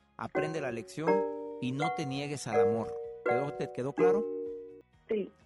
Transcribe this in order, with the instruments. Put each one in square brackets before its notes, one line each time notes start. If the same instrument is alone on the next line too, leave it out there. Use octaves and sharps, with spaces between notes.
[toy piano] C#4 F#4 C#5
D4 G4 A#4 D5 A#5
B4 F#5 C#6
A#4 D5 F#5
F#4 B4 D5 F#5
D4 F#4 A#4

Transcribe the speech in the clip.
Aprende la lección y no te niegues al amor. ¿Quedó, ¿Te quedó claro? Sí.